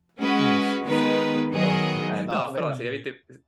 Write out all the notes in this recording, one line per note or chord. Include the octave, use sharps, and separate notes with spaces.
G#3 C#4 F#4 B4
D#3 G#3 B3 D#4 B4
D#3 F#3 B3 G#4 D#5